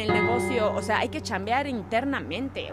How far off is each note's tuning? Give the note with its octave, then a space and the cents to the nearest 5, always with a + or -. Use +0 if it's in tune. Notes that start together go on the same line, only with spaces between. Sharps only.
G3 -25 F4 +45 G#4 +10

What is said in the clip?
el negocio, o sea, hay que chambear internamente,